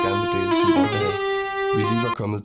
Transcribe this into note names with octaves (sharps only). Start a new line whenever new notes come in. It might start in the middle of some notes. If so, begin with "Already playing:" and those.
Already playing: F4
E4
F4
E4
C#4
G#4
G4
G#4
G4
F4